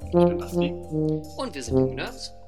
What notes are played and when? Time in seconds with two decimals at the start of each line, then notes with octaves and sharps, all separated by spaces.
0.14 F3
0.53 F3
0.92 D#3
1.71 C3